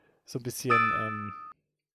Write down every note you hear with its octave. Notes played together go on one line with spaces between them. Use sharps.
D#6 E6 F#6 A6 D7 E7